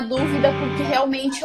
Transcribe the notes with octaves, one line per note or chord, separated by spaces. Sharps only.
F#2 D3 G3 G#3 G4